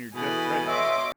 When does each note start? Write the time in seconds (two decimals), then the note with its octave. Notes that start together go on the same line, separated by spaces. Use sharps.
0.15 B2 E3 G#4 A4 B4 G#5
0.67 C#5 D#5 E5 C6 D6